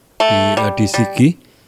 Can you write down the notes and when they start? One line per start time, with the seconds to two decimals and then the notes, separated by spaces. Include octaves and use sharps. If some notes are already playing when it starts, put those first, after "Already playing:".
0.20 A3
0.57 G3
0.94 G3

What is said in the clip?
di uh, di Sigi,